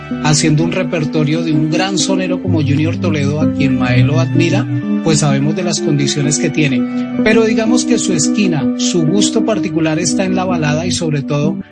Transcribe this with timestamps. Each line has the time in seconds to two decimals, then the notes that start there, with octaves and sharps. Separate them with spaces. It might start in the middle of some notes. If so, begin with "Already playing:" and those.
0.11 B3
0.59 B3
1.05 B3
1.52 D#4
2.00 C4
2.47 G#2
2.94 G3
3.42 C4
3.89 B2
4.35 D4
4.83 G#3
5.30 G#3
5.77 F4
6.25 B3
6.72 B3
7.19 B3
7.66 D#4
8.14 B3
8.60 B3
9.08 D#4
9.55 D#4
10.02 B3
10.50 B3
10.96 B3
11.44 G3